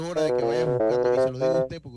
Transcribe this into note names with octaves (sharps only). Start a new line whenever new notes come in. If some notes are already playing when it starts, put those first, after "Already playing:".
D#3
B2
A#2
B2
B2
A2
B2
B2
C3
C3
C3